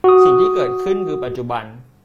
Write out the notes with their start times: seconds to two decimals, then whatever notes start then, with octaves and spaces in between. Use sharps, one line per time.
0.04 F#4 D#6